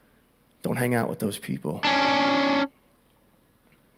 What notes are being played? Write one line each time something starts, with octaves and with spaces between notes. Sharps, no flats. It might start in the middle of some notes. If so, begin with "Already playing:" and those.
C#4 D4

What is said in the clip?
Don't hang out with those people.